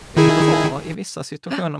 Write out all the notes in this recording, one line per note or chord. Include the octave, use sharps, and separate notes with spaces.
D#3 E4 G#4